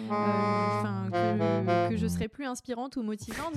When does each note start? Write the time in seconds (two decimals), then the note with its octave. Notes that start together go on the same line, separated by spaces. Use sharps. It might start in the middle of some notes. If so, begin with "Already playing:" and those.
Already playing: A2
0.09 G#3
1.12 A2 F3
1.39 E3
1.67 F3
1.94 F2